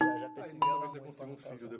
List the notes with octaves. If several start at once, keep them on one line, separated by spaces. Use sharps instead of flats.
D#4
B5